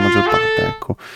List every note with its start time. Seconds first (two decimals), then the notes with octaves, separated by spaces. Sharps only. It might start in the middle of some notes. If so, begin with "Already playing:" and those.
Already playing: F4
0.27 A4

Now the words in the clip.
maggior parte, ecco.